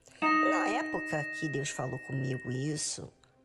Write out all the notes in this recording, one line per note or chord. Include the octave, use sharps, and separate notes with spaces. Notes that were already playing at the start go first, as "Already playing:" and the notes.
D#4 A#6 E7